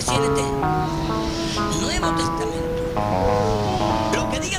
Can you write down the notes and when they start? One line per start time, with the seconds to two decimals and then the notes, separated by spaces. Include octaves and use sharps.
0.08 B2
0.15 C#3 A4
0.39 G#4
0.62 D#3 F#4
0.86 E4
1.09 A3
1.57 G#3
2.03 E3 E4
2.15 E4
2.38 A4
2.50 B4
2.97 G#2
3.12 F#2
3.20 B4
3.28 G#2
3.43 A4
3.55 G#4
3.67 F#4
3.79 G#2 E4
3.90 A2 D#4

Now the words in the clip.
decir NT? Nuevo Testamento. Lo que diga